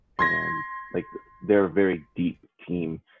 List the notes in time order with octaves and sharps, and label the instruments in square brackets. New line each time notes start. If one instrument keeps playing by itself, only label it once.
[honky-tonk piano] C6 G#6 A#6